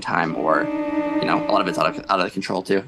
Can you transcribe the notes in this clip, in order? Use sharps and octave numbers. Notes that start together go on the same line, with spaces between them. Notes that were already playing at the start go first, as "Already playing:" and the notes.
D4 D#4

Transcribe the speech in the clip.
time. Or you know, a lot of it's out of out of control too.